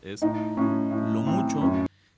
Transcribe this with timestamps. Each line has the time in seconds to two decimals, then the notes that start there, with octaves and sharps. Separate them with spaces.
0.22 A2 D#4
0.57 A2 C#4
0.91 A2
1.26 A2 C4
1.60 F#2 C#4